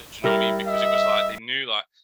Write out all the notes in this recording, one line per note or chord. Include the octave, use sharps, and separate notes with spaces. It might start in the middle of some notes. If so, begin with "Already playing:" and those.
G3 E4 G4 A#4
D#5 E5